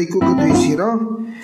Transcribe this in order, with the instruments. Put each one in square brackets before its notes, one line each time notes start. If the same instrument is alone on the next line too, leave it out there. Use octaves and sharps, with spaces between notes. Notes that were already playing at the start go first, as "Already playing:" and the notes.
[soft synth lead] C4 [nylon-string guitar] E4
[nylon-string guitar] D4
E4
F4